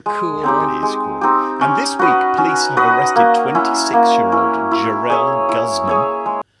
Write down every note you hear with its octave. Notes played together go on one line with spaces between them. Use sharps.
G#3
C4 D#4 G4
G#3
C4 D#4 G4
C#4
F#4 B4 D#5
C#4
F#4 B4 D#5
A#3
C#4 E4
A#3
C#4 E4
E4
G#4 C#5 E5
E4
G#4 C#5 E5
G#3